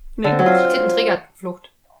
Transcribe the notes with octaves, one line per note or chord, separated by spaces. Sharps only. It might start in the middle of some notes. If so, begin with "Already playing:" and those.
D3
C4
F#3
F4